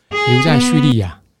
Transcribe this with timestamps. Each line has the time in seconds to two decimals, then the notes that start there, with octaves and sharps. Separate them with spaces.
0.13 G#4
0.50 B3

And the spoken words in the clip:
比如在叙利亚，